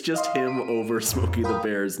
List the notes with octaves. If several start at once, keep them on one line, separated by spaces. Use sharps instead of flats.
D#5 F5 C6
B6 D7 D#7
A1 F2
A#4 F5 G5 B5 D#6